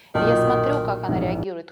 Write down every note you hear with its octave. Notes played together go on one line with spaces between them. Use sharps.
B1 A#2 D#3 F#3
A#1 G#2 E3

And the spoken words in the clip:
И я смотрю, как она реагирует.